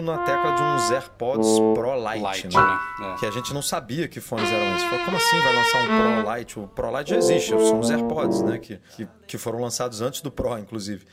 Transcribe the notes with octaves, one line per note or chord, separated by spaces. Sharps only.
F4
A2
B5 C#6 E6 F#6
F4
A#4
A3
G3 B3 F4 A4 C5
A3 E4
A#2
A#2 C#3 G3 A#3 E4 F4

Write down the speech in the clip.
na tecla de uns AirPods Pro Lite, Lite né? né? É. Que a gente não sabia que fones eram esses. Falei, como assim vai lançar um Pro Lite? O Pro Lite já existe, são os AirPods, né? Que, que, que foram lançados antes do Pro, inclusive.